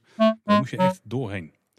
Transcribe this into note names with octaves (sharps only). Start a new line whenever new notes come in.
A3
G#3
F#3